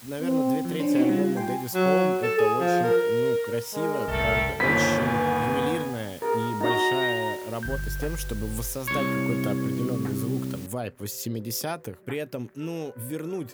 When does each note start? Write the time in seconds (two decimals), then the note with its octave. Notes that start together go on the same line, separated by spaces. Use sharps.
0.20 C4
0.65 F3
0.80 C#4 D4 C5
0.96 C4 C#4 D#4 F#4
1.09 G3 F4
1.36 G5 G#5 C6
1.74 F#3
2.23 A4
2.38 G#4
2.60 F3
2.84 A#4
3.73 G#3 A#4
4.08 F#1 C2 G3 A3 A4
4.60 G1 D#2 F3 C#4 B6
5.06 B3 G#5
6.22 G#4 A#4
6.61 D#4 F#4 A#5
7.63 G1 G6
8.87 C2 C#5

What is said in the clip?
Наверное, две трети альбома Daddy's Home— это очень, ну, красивая, правда, очень ювелирная и большая работа с тем, чтобы воссоздать какой-то определенный звук, там, вайп 70-х, при этом, ну, вернуть